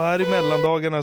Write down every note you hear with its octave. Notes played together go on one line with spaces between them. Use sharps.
B4